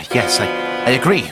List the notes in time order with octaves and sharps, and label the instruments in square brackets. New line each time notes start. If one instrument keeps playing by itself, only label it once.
[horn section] B2 D3 F3 [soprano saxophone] B3 [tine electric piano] F#4